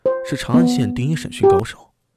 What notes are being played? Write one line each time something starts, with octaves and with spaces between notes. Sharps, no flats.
C5
B3
G4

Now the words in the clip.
是长安县第一审讯高手，